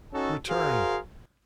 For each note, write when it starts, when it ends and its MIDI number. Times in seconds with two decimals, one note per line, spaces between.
0.12 0.34 61
0.12 0.34 63
0.12 0.34 66
0.12 0.34 69
0.48 0.97 66
0.48 0.97 68
0.48 0.97 70
0.48 0.97 72
0.48 0.97 77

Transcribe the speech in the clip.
return.